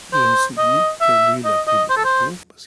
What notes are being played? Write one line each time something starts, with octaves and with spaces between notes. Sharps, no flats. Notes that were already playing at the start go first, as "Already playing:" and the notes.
C5
D#5
E5
D#5
D#5
C5
A4
C5